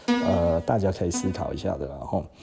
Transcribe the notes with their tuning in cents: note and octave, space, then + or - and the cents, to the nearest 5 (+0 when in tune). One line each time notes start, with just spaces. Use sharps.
B3 -40
B3 +20